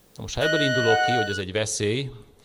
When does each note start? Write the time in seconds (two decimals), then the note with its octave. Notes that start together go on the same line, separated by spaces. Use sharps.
0.41 D#5 F#6
0.89 F#5